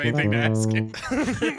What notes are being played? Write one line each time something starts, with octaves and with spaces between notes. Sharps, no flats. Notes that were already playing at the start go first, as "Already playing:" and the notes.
A#2
D3
G#2
A#2
A2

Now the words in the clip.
anything to ask him.